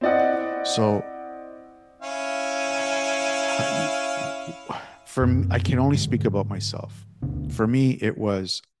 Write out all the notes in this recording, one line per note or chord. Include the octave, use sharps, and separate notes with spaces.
C4 E4 D5 D#5 F#5
C#4 E4 F5
F#2 A#2 C4
G#2 D3 F3 G#3
D2 B2 B3 D4